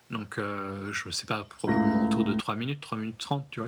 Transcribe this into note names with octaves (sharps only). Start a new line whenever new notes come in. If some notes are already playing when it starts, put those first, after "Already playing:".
C#2 A2 A#6